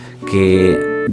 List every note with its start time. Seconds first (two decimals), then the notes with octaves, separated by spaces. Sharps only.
0.22 D4 F#4
0.54 D4 A4
0.86 A3